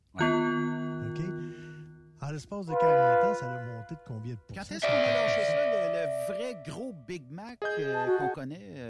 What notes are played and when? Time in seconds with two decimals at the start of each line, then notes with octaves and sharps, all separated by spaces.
0.19 D#3 B3 F4 F#6
2.68 F4 B4
4.84 D5 E5
7.62 G#4 D#5 G6
7.94 A5
8.06 F#4
8.20 F#5